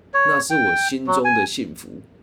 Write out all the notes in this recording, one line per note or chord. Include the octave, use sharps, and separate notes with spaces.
C#5
G5
F#3
G#5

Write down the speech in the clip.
那是我心中的幸福，